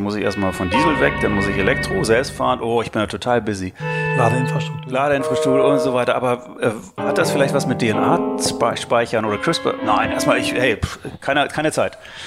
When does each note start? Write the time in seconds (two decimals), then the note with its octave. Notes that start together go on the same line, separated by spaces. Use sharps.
0.24 F#4
0.72 G1 C#2 C5 A#5 C#6
3.80 D#3 A4 B4
5.19 D#3
6.98 G#3 D4 G4
7.21 D#3 F3 G3
7.93 G#3 A3 B3 C4
9.22 C#4 C5
9.78 C4 D4 E4 C5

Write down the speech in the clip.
Muss ich erstmal von Diesel weg, dann muss ich Elektro selbst fahren. Oh, ich bin ja total busy. Ladeinfrastruktur. Ladeinfrastruktur und so weiter. Aber äh, hat das vielleicht was mit DNA-Speichern oder CRISPR? Nein, erstmal, ich, hey, pff, keine, keine Zeit.